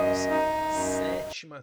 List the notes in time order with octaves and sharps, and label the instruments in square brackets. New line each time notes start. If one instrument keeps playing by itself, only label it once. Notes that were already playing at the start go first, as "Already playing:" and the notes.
Already playing: [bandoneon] F#2 [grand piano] D#5
[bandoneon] D#4
F#2